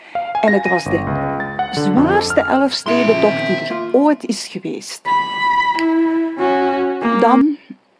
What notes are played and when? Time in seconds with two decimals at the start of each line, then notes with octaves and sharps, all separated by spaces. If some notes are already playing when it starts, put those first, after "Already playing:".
0.15 F5
0.35 G#5
0.48 A#6
0.65 D#7
0.86 G1
1.07 C#2
1.40 A6
1.59 F#5
1.77 D3
1.97 F2
2.14 A4
2.30 F6
2.86 G#3 E4 E5 C6
3.08 C#3 F3 G#4
3.26 B2 D#3 C4
3.70 A#3 F4
5.07 B5
5.78 E4
6.38 C#4 F#4
7.02 A#3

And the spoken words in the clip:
En het was de zwaarste Elfstedentocht die er ooit is geweest. Dan,